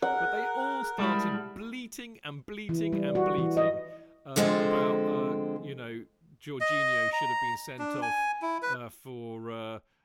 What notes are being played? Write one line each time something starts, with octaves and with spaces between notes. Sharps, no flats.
G#4 A#4 F#5 F#6
G3 G#3 E4 A5 B5 F6
E3
G3
F#4
E3
D#5
D3 F3 G#3 C4 F4 A4
D#5
A#5
D4
G#5
E4
B4